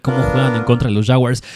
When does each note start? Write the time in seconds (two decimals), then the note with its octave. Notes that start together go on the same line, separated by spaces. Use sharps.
0.06 B3 D4 F4 A#4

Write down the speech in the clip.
cómo juegan en contra de los Jaguars.